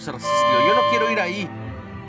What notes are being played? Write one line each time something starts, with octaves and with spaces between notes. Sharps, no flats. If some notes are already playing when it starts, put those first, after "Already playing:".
D5 C6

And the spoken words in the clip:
se resistió. Yo no quiero ir ahí.